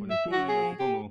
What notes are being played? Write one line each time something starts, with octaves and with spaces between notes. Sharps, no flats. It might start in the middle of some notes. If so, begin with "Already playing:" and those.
E5
F#4
G#4
G4